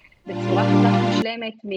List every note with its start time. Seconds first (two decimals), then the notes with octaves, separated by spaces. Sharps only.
0.23 A#2 G3 D4 F4